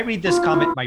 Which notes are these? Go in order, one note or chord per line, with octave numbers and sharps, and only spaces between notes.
F4
E4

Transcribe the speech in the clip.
read this comment, my